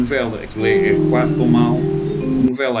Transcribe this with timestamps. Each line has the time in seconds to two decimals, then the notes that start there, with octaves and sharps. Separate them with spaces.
0.60 G3 G4
0.74 F3 F4
0.89 D#3 D#4
1.18 D3 D4
1.29 D3 D4
1.38 D#3 D#4
1.48 F3 F4
1.78 G3 G4
2.06 G#3 G#4
2.21 C4 C5